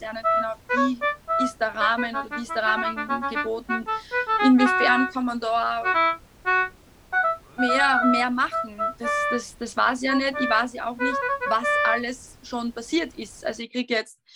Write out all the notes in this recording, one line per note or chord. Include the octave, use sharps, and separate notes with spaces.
E5
B4
C#5
D5
E5
D5
B4
C#4
D4
E4
F#4
F#4
E4
D4
C#4
C#4
D4
F#4
A4
B4
A4
G#4
G#4
F#4
F#4
E4
F#4
F#5
E5
F#5
E5
F#5
F#5
E5
E5
E5
D5
C#5
D5
B4
C#5
B4
C#5
B4
C#5
D5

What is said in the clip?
ja nicht genau, wie ist der Rahmen oder wie ist der Rahmen geboten, inwiefern kann man da mehr, mehr machen. Das, das, das weiß ich ja nicht. Ich weiß ja auch nicht, was alles schon passiert ist. Also ich kriege jetzt